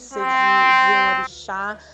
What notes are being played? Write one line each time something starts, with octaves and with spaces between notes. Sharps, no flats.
C4